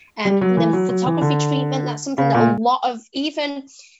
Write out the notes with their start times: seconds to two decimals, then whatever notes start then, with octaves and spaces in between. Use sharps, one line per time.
0.25 G3
0.41 F#3
0.57 E3
0.73 F#3
0.89 F#3
1.06 E3
1.22 D3
2.18 C#3
2.35 A#2